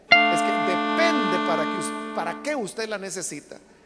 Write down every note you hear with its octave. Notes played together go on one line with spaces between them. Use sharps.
A3 D4 F5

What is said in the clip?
Es que depende para, que, qué usted la necesita.